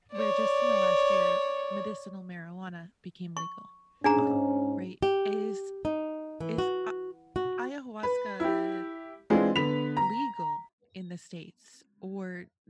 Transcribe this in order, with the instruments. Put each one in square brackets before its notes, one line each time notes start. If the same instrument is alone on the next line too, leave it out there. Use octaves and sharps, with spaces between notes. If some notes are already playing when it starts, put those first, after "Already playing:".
[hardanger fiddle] C#5 D5
[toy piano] C#6
[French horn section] G#2 C#4 [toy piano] D4 G#4 A#5
[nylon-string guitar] G4
D#4
E3
F#4
F#4
[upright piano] B4
E4 G4
E3 G#3 C4 D4 F4 G#4
D3 B3 B4 B6 F7
A#5